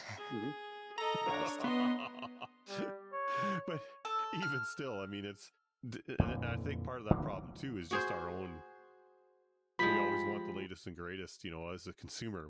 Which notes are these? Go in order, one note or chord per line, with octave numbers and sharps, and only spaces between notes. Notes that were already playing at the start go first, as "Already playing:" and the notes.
G#4
A4 D#5 A#5
D4 C#5
B3 D#5 C6
G3
C#5
A4
F6
F2 A#2 D3 E3
D3 E3 G#3 A#3
F#4 G#4 C5
F3 G3 G#3 B5 B6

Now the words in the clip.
Mhm. no, but even still, I mean, it's, and I think part of that problem too is just our own. We always want the latest and greatest, you know, as a consumer.